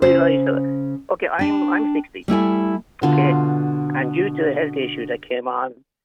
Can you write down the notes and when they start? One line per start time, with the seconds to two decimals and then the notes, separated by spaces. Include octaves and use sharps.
0.02 C#3 C5
1.39 D4 G5
2.28 G3 A3 E4 G#5
3.02 B2 D3 F4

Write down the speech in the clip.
realise that. Okay, I'm I'm 60, okay, and due to a health issue that came on